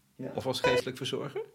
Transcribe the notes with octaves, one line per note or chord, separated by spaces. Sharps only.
B4